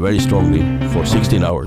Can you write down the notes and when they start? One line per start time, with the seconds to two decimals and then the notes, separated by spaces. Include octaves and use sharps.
0.07 A#3
0.18 C3 C4
0.34 C2
0.39 D4
0.49 C3
0.60 C4
0.65 C2
0.81 C3 C4
0.91 A#3
0.97 C2 A3
1.12 C3 A#3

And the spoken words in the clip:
very strongly for 16 hours.